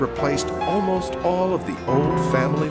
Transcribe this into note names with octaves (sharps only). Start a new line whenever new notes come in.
D#2 D#3 F#3 E5
G#5
E1 E2 C#3 F#3 B5
B5
C#6